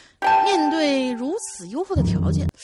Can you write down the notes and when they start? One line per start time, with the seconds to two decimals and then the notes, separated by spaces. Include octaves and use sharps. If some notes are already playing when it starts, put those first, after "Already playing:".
0.22 G4 G5 A5
1.96 F2 D#3 F#3